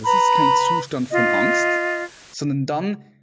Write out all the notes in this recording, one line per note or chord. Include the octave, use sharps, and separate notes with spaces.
B4 A#5 B5
F4 D#5